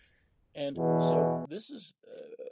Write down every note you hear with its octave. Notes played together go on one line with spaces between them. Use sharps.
E2 B2 E3